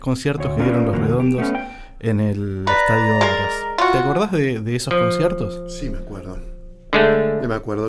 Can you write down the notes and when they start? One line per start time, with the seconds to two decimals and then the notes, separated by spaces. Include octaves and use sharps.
0.38 D2 C#5
0.59 C#4 D4 F4 A#4 B4 D5
0.93 E2 D3 F#3 A#3
1.20 G4
1.38 A3 B3 C#4
1.55 G5
2.67 B4 D5 A#5
3.21 G#3 A#4
3.78 F4 F#4
4.91 F3
6.93 D3 G#3 A3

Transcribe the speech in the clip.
conciertos que dieron los redondos en el Estadio Obras. ¿Te acordás de, esos conciertos? Sí, me acuerdo. Sí, me acuerdo.